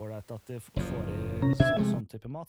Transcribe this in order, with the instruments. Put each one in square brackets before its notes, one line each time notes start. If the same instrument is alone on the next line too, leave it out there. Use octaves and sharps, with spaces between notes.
[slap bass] F#1 E2 F3
[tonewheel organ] C3 C#4 A#5
[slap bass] B2 D4 [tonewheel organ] E5 G#6
[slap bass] C3 F3 A3 [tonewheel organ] G#3